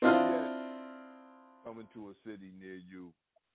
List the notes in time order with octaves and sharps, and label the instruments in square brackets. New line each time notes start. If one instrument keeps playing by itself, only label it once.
[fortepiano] C4 D4 E4 F4 D#5 F5